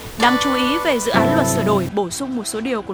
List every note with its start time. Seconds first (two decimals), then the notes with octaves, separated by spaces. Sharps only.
0.20 D4 B4 D5 C#6
1.14 G2 C3 F#3 C4 E4 A4